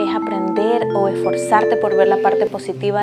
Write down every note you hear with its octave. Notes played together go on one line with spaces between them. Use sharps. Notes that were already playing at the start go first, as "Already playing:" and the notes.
Already playing: E4
A3
A4
F4
D5
A4
A4
C5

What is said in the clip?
es aprender o esforzarte por ver la parte positiva